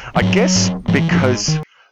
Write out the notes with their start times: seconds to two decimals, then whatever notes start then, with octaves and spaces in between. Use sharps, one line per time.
0.16 F3
0.21 G#2 F#3
0.55 G#2
0.88 G#2 F3
0.99 E3
1.11 F3
1.21 G#2
1.48 D#3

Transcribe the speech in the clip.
I guess because